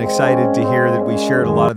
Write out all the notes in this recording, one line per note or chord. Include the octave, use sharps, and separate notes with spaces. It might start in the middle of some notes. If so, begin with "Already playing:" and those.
Already playing: A#2 G#3 C4
C#4
C4
C#4
F#2 D#3 G#3